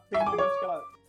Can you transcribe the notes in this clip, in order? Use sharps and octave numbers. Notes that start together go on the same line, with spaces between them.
E5
G#5
D6
G#4
C#5